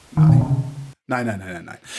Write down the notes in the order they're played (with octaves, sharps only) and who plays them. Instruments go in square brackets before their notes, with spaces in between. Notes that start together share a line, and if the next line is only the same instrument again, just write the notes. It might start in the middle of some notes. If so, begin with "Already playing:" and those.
[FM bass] D#3
B2
C#3